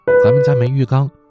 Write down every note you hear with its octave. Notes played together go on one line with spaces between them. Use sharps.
B4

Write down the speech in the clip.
咱们家没浴缸，